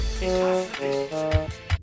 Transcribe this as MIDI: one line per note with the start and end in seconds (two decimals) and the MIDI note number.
0.22 0.62 54
0.79 1.02 49
1.12 1.44 51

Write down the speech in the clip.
Ich hasse dich.